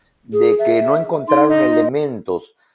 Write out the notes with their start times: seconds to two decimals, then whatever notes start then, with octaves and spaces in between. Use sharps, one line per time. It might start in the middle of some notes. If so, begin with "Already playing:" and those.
0.33 G#4
0.59 E5
1.28 D#4 C6
1.49 D#5